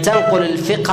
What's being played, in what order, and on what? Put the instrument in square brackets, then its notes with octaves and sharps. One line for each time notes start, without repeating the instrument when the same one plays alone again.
[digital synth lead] E5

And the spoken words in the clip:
تنقل الفقه